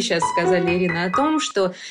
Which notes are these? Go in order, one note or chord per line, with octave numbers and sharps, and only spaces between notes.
B5
F#4
D#7
B6
D#6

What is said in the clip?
сейчас сказали, Ирина, о том, что